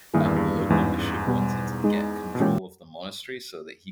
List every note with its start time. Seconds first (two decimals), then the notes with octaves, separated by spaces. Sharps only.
0.14 G2 D#3 G3 A#3 E4 G#4
0.25 E2
0.36 G2
0.60 G2
0.70 E2 G#2 E3 G#3 C#4
1.27 B2 G3 B3
1.84 G#3 D#4 G#4
2.35 B2
2.40 A#2 E3 G#3 C#4 G4